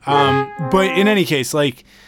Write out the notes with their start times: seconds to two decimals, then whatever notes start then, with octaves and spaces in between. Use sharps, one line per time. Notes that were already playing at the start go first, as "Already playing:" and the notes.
0.14 G#4
0.59 C4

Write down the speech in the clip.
Um, but in any case, like